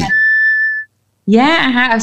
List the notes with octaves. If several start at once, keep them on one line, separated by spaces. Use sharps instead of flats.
A6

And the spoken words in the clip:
yeah, I have.